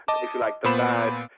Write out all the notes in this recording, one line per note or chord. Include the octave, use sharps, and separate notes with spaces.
D#5 A5 D6
A#2 B3 C5 B5 E7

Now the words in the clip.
if you like, the bad